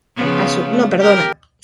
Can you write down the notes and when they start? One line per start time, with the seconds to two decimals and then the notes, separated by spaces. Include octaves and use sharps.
0.15 C#3 F3 B3
0.70 A3
0.99 G4 A#4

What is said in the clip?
a su no, perdona.